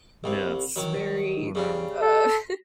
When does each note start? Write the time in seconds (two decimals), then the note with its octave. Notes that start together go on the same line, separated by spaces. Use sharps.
0.24 C2 C3
0.76 D#3 F#3
1.55 C#3 G3
2.02 A4